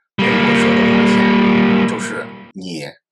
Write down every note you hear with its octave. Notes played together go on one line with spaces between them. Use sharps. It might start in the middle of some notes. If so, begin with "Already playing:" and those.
G3 A#3